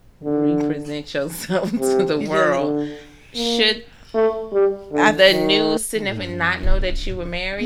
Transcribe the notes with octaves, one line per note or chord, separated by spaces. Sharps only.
D3
C3
D3
A#3
A3
G3
D3
D#3